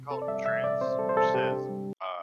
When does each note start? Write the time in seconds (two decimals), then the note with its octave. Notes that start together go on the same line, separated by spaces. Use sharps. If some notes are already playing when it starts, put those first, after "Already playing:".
Already playing: C3
0.11 C4 A4
0.22 D5
0.28 G3 E5
0.46 C3 E5
0.63 C3 D5
0.81 C4 C5
0.99 G3 A4
1.09 C5
1.17 C3 A4
1.34 C3 G4
1.52 D4
1.69 G3